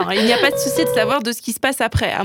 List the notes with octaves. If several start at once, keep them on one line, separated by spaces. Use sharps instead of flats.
A4
B4
C#5
B4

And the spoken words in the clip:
hein. Il n'y a pas de souci de savoir de ce qui se passe après, à